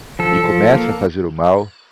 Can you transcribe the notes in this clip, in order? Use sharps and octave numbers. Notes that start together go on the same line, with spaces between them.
F3 A4
F3
A#3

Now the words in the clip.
e começa a fazer o mal,